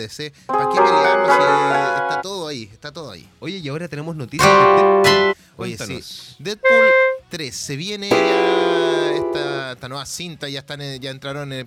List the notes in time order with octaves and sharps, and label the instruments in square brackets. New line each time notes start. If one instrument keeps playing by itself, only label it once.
[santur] C4 G#4
F#3 G4 G#4 A#4
F#5
C#4 G#4 B4
A4
F5 F#5 G#5
[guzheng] G3 F4 F#4 C5
B4 E5 A5 B5 C6
[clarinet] C5
[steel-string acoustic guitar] C#4 E4 F4 G4 G#4 B4